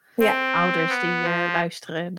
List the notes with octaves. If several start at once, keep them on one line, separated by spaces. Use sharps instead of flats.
C4
B3
F3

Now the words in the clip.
ja. ouders die uh, luisteren.